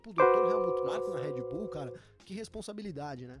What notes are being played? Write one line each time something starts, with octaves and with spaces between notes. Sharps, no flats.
F#4 B4 C5 D6